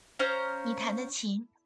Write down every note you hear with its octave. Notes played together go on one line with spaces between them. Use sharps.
C#4 C5 F5 A#5